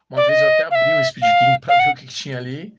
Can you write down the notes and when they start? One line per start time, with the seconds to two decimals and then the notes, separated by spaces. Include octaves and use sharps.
0.17 D5
0.29 D#5
0.71 F5
0.75 E5
1.22 F5
1.69 F5
1.80 F#5